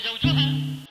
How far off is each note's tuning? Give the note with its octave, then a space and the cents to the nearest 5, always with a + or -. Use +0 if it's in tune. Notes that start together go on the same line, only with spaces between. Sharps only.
D3 +0 C4 +0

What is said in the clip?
زوجها